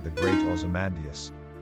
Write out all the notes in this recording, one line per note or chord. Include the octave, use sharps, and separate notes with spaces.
B4
F4
C#4
D#4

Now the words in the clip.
the great Ozymandias.